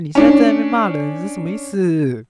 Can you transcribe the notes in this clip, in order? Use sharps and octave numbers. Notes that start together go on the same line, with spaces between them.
C#4 D4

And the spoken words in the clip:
你现在在那边骂人是什么意思？